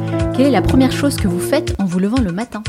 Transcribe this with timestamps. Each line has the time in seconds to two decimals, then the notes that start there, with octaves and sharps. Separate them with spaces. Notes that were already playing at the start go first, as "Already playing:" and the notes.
Already playing: A2 E3
0.12 E4
0.35 F4
0.58 A2 E3
1.27 A#2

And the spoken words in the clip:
Quelle est la première chose que vous faites en vous levant le matin?